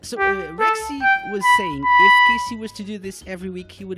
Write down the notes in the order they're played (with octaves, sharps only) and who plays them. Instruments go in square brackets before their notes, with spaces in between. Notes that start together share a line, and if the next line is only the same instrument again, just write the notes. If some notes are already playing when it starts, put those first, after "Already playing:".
[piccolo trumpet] G4
A4
G5
B5
B5